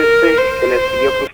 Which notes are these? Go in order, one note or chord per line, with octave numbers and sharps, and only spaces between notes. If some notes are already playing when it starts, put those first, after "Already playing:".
Already playing: A#4
C5